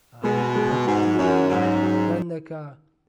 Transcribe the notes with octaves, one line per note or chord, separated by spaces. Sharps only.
B2 G#3
G#3
G#2 F#4
F#2 C#4
G#2 F#3
F#3